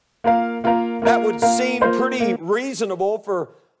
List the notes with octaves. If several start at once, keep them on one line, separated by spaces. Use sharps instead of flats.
A#3 F4 A#4 F5
A#3 F4 A#4 F5
A#3 F4 A#4 F5
A#3 F4 A#4 F5
A#3 F4 C5
A#3